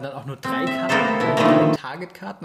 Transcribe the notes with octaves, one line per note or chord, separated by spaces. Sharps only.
C4
E5
A#3 B3 G4 A4 C5
B2 E4
D3 D#3 F3 G3 A3 A#3